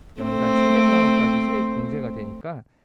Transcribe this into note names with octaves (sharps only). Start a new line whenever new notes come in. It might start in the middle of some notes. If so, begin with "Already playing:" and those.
A3 C4